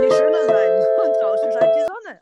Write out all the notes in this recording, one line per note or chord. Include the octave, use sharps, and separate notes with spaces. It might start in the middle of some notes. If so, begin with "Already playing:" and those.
Already playing: A4 C5
D#5
E5
E5